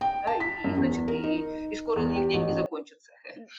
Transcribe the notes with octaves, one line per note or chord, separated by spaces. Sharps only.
G5
A5
B6
F#2
E2
A#4
D#4
E2
G4
A1
A1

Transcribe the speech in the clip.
да, и, значит, и, и скоро у них деньги закончатся.